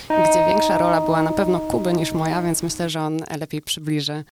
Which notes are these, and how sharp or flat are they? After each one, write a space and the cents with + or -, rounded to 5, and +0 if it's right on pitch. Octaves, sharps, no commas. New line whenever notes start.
D#4 +10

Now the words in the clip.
gdzie większa rola była na pewno Kuby niż moja, więc myślę, że on lepiej przybliży,